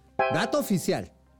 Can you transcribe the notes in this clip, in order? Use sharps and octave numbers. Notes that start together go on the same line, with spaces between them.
G4 C5 E5 G5 G#5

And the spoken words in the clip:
dato oficial,